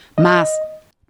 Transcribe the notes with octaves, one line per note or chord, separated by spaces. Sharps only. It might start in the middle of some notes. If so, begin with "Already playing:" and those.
D#5